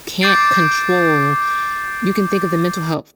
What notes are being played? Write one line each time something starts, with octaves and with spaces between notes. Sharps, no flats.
D6 G6 A6 C7 D7